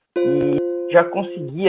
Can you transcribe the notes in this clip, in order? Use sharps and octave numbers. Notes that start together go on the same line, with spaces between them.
F4 C5